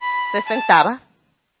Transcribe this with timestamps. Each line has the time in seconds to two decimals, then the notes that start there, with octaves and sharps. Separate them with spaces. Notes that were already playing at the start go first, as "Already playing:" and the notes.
Already playing: B5
0.47 A5